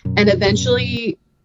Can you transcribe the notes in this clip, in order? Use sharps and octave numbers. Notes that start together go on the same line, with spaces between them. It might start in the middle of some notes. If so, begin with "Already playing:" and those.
F#2 B2
F#2 A#2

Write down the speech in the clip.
And eventually